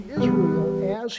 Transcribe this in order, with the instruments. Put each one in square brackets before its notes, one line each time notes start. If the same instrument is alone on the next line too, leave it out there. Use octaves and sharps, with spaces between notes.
[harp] G3 B3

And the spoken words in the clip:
Israel as